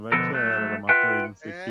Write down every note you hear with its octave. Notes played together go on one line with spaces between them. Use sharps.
B2 D3 F3 B3 A4 A#4
F#3 A3
F4 B4 E5 F#5 G5